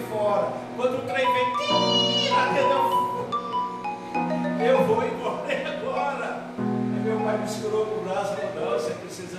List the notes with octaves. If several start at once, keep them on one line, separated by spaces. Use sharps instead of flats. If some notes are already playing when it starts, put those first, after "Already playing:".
Already playing: B2 A#3 D#4
F#5
B5
B5
D6
B2 F#3 A#3 D#4 B5
B5
G#5
B5
A#5
B5
D6
B5
G#5
F3 B3 D#4 G#5
D#5
D5
F#5
G#5
F#5
B2 G#3 B3
G#5
D5
D#5
A#4
B4